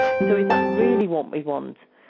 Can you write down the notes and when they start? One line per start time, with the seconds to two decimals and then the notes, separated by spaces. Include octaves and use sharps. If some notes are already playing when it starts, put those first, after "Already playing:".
Already playing: C5 G5
0.20 G3
0.50 C4 A5
0.81 G4